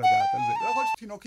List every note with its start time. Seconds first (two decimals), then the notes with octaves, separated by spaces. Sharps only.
0.03 F#5
0.20 G5
0.38 G#5
0.56 A#5
0.60 A5